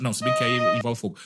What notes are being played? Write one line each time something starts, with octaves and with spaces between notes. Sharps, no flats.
D#5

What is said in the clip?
Não, se bem que aí envolve fogo.